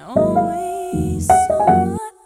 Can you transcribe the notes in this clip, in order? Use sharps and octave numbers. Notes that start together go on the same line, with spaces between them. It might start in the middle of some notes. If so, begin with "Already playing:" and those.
G#1 G#2 F#3 A#3 D#5
F5
F1 D#2 D#3
F#5
D#5
G#5
F#2 F3 A#3 F#5